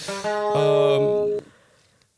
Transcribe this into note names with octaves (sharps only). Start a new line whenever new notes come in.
G3
G#3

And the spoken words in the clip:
да.